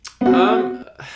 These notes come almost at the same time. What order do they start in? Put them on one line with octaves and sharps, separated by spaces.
B3 F#4 C4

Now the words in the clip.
Um,